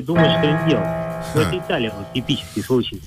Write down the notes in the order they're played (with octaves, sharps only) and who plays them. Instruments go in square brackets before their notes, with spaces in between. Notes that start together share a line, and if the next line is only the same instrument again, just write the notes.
[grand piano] A#1 E3 G#6 A#6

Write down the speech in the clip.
думают, что им делать. Ну, Ха. это Италия, вот типический случай.